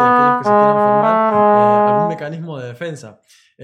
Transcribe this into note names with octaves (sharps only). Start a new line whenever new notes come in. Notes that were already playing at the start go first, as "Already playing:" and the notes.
Already playing: B3
G#3
G#3
A3
G#3